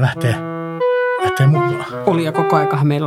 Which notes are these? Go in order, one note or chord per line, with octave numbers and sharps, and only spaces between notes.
E3
B4
F#4
F4
B2
G4